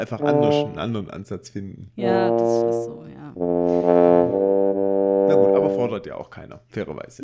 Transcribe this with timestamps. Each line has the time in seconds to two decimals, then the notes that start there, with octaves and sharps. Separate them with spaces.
0.20 D3
2.01 A#2
3.37 F2
3.82 F2
4.28 G2
4.74 G2